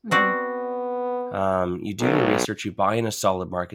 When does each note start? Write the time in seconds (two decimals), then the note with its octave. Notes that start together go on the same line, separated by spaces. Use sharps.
0.11 B3 C4 F#4 D5
2.00 B1 D#3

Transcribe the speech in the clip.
Mm-hmm. Um, you do your research, you buy in a solid market.